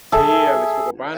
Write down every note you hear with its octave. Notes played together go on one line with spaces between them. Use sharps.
G#4 A4 E5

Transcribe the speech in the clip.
Sí, Alex Cocopán.